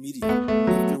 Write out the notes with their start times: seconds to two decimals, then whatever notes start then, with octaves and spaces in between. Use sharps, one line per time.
0.22 A3
0.29 B3
0.48 A3
0.67 F#3